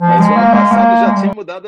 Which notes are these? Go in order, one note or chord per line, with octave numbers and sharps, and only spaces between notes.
F3
G#3
A#3
G#3
A#3
G#3
G3